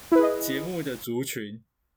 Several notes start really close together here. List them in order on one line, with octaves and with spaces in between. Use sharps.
E4 B4 G#4 D#5